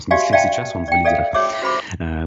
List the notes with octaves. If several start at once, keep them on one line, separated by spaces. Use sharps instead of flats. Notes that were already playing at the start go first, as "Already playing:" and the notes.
F#4 G4 D5 E5 F5 G#5
D5 E5 F5 G5 A5
D5 G5
A4 D5 E5 F5
F#4 G#4 C#5 E5 D6
F#4 C5 B5 D6